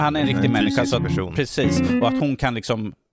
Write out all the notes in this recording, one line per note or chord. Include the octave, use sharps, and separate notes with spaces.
B2 G#3 C#4
E2 C#3 F3
F2 D3 F3 C#4
C4
B3
C4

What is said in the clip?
Han är en riktig människa. fysisk Så att. Precis. Och att hon kan liksom,